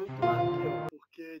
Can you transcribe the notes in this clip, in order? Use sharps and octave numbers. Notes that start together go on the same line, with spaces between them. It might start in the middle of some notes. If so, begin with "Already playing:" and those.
C3
A#2 F4
C3
D3
D#3